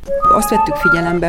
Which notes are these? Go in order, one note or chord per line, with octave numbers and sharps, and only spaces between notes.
C#5
D#6
G#5
A5
D5
F6
F5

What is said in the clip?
Azt vettük figyelembe,